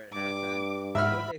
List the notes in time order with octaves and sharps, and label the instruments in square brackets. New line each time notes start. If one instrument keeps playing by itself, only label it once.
[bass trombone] G2 [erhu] D6
[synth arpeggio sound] G#2 F#5 [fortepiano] E5 E6 F6 [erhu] B5